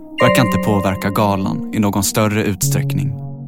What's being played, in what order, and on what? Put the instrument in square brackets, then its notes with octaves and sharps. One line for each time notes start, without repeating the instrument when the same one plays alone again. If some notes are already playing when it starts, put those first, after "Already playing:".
[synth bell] C5 D5 C6 A#6 C7 F7